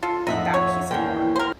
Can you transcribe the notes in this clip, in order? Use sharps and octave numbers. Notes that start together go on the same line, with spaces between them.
F4 A4
F2 D#4 E5 F#5
C#5
E2 D3 A#3 G5
A#4 C5